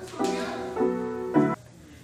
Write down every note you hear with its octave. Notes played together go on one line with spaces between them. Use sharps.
F#3 B3 E4 G4 B4
F#3 B3 F#4 A4
D3 F#3 A3 E4 B4